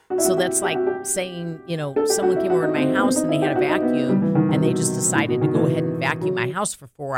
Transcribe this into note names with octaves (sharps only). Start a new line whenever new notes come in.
F#4
E4
F#4
G4
G4
F#4
G4
A4
G4
F#4
E4
F#4
D#4
C4
B3
C4
D#4
E4
G4
F#4
D#4
B3
G3
E3
D#3
C3
B2
A2
B2
D#3
E3
F#3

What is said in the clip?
So that's like saying, you know, someone came over to my house and they had a vacuum and they just decided to go ahead and vacuum my house for four